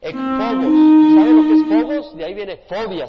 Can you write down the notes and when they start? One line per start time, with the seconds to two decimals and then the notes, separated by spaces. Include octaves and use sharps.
0.13 C4
0.64 D#4